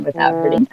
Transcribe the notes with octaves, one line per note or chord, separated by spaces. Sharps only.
E3